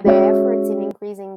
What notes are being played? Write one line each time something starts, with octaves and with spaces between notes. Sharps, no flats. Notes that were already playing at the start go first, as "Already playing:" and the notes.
G#3 C#4 F#4 C#5 E5